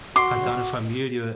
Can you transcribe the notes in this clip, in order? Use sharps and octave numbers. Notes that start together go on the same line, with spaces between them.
F#4 C6 D6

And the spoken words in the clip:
hat da eine Familie.